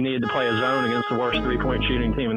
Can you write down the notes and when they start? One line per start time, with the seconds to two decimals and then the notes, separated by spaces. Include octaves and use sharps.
0.22 G#4 G#6
1.33 G#1 A3 D#4 E4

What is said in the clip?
needed to play a zone against the worst three point shooting team in